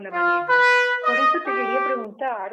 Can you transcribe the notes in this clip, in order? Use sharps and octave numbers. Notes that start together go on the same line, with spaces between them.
F4
B4
D#5
G4